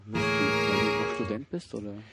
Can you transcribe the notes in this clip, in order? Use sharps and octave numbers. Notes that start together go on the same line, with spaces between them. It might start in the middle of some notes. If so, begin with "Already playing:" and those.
D2 A2 E3 A#3 G#4 A#4 C#5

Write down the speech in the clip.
Nussfli. weil du noch Student bist, oder?